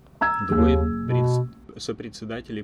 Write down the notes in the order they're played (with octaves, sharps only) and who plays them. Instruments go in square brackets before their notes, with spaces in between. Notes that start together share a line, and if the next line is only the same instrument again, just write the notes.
[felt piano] A#5 E6 G#6
[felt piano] F#1 G#4 E6 [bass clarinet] D#2
[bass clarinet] B2